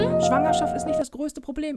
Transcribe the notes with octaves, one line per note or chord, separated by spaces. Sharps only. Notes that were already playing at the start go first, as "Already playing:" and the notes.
Already playing: F2 C3 F3 A#3 D#5
D#5
F5
F#5
F5
D#5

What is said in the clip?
Schwangerschaft ist nicht das größte Problem.